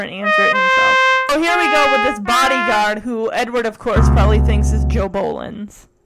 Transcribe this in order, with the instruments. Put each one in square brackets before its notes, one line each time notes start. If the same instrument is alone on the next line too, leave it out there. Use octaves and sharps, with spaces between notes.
[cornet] D#5
C5
G#4
F4
[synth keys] C#2 B2